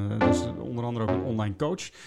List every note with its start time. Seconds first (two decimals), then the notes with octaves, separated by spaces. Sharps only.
0.21 F2 D4
1.08 F#2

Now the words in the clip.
dat is onder andere ook een online coach